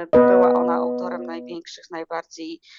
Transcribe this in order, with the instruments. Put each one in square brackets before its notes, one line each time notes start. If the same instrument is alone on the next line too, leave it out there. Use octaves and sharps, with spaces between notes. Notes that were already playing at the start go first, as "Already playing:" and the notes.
[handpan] B3 B4 D#5